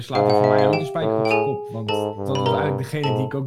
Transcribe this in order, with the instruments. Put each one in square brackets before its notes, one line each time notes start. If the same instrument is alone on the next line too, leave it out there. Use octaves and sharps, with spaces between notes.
[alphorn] G#2 [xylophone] F5
[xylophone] F#5
E5
F5
G4 G5
[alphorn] A2
[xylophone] G5
G#4 G#5
[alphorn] G#2 [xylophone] A4 A5
[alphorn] G2
[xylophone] B5
A#4 A#5
[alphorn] G#2 [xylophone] A4 A5